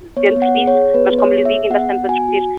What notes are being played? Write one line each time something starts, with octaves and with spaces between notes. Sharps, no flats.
B3 C#5
B3
F#5
G#4
C#5
G#4
B3 B4
B3
C#5
G#4
E5
G#4
B3 F#5
B3
F#4 G#5
F#4